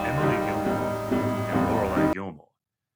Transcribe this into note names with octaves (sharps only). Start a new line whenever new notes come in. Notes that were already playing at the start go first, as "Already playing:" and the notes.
Already playing: D#2 D#3 G3 D#4 G4
D#2 D#3 G3 D#4 G4
A2 G3 D#4
A2 G3 D#4
E1 D#2 D#3 G3 D#4
D#3 G3 D#4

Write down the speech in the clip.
Emily Gilmore and Lorelai Gilmore